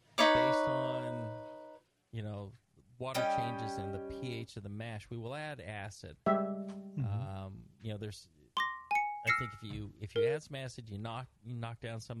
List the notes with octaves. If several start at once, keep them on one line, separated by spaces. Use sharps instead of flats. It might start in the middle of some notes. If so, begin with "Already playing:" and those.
D#4 B4 C#5 D6
G3 C#4 G4 D#5
G3 G#3 G4 E5
C6 D6 A#6
G#5 C#7
E6 F6 A#6 C7 C#7 E7
A#4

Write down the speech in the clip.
based on, you know, water changes and the pH of the mash, we will add acid. Um, you know, there's, I think if you if you add some acid, you knock you knock down some